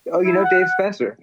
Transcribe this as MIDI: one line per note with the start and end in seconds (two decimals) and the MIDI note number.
0.25 0.41 64
0.43 0.60 78
0.60 0.76 78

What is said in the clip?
Oh, you know Dave Spencer.